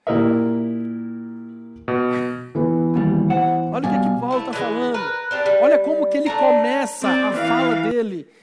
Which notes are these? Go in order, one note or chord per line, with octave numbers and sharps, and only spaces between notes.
A#2 E4 G4 A#4 D#5 E5
B2
E3 B3
D#2 B2 G3
C5 F#5
B2 G3 F5 G#5
A3 E4
E3 G#3
A#4 B4
C4 D4 G4
G3
A3 D4 A#5
C4 D5
E3 F5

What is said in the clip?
Olha o que, que Paulo está falando. Olha como que ele começa a fala dele.